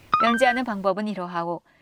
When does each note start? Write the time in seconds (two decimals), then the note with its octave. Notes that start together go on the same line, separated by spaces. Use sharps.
0.14 D#6
0.20 E6
0.27 D6
0.34 G6